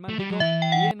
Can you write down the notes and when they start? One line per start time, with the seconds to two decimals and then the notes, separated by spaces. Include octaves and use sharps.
0.09 A3
0.19 G3
0.30 F#3
0.40 E3 E5
0.62 G5
0.72 F#5